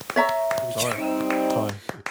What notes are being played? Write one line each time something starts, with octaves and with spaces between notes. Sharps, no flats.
C#5 E5 A#5
G3 C4 D#4